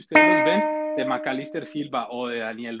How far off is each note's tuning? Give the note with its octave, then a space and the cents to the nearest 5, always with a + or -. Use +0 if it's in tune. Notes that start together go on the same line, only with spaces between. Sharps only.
D#4 -25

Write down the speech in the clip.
ustedes los ven, de Macalister Silva o de Daniel